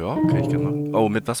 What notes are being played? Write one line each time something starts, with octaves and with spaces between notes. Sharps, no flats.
D#4
E3
C#3
C3
D3